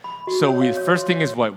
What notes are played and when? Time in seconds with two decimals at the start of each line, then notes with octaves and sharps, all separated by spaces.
0.04 B5
0.27 F#4
0.45 C#5
0.61 F5
0.77 C#5
0.92 C6
1.14 C#5